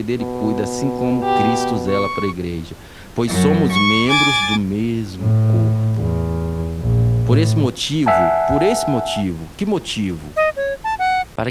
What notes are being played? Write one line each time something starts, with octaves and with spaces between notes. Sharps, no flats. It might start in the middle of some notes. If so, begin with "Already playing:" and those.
B2
G4
C#6
F#2
C#6
G#5 D6 A6
A2
E2
A#1
A2
E5 F#5 G#5 A5
D#5
C#5
A5
F#5